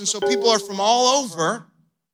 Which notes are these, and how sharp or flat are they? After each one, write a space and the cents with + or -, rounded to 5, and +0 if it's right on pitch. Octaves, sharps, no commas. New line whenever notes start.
G4 +30 C#5 +35 G#5 -35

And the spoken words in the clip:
And so people are from all over